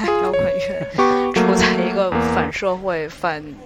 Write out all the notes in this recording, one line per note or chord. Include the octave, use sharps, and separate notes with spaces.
F4 G#4
C#5
B3 G4 C#6
F#3 A3 A#3
E2 A#3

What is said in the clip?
摇滚乐处在一个反社会、反